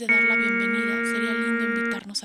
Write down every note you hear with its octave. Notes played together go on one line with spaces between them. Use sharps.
A#3 C#7